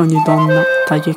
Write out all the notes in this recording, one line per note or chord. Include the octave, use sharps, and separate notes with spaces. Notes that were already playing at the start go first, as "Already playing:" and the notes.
A5
E5
C6
C5